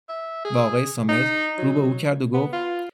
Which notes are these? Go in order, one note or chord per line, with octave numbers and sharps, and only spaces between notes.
E5
G#4
D#4
F#3
B3
F4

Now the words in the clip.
و آقای سامرز رو به او کرد و گفت